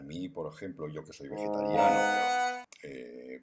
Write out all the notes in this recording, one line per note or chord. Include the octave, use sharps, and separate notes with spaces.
G#2
B3 F5 F#5 A#5